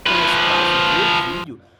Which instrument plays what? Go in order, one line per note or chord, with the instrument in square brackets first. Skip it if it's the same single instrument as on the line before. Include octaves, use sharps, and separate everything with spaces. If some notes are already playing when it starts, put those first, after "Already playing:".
[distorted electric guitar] F3 B4